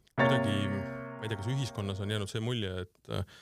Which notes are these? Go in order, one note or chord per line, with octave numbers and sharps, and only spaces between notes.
C3 A#3 C#5 A6